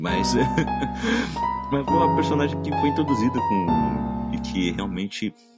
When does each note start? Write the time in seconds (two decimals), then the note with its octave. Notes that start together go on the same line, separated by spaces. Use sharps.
0.08 C2 B2 A#5
0.38 A5
0.67 G#5
1.36 A#5
1.43 B5
1.88 F#2 C#3 E3 A#5
2.72 G#5
2.78 A5
3.08 B5
3.38 A#5
3.67 C2 A#2 A5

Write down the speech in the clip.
Mas, mas foi uma personagem que foi introduzida com e que realmente